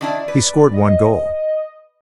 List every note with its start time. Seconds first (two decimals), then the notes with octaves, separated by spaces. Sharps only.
0.01 D#3 D4 E4 D5
0.28 B4
0.74 D#5